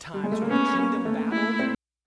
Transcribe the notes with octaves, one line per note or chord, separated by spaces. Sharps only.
G3
G#3
A3
A#3
B3 C#4
A#3
A3
E4
C4